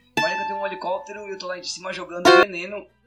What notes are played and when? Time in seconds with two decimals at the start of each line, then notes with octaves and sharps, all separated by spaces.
0.17 A5
2.25 F4 F#4 C5